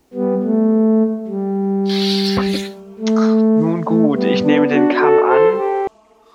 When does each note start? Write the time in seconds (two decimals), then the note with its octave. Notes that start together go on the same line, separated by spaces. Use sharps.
0.14 G3 B3
0.43 A3
1.27 G3
2.99 A3
3.85 A3
4.13 G3 B3
4.43 B3 D4
4.71 D4 F#4
5.00 F#4 A4
5.28 A4 C5
5.57 G4